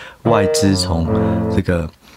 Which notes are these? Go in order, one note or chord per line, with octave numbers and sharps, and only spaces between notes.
D#3
F#2
F2 A2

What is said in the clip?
外资从这个